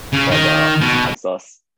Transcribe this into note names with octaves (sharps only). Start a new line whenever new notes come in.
C#3
D#3
B2